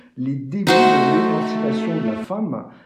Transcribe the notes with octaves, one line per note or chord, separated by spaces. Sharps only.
A3 D#4 F#4 C5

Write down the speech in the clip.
les débuts de l'émancipation de la femme